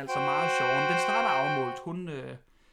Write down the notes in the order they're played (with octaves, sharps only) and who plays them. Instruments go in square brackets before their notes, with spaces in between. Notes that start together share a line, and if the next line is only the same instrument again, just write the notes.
[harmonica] F#4 C5 G5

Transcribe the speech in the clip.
altså meget sjov. Men den starter afmålt. Hun, øh,